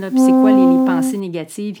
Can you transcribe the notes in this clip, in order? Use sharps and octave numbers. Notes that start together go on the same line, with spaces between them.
C4